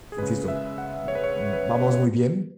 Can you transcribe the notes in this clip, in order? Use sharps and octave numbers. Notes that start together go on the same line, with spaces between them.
G#4
C#3 G#3 B4
E5
F#5
C#5
B4
C#5
B4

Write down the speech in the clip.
insisto, vamos muy bien.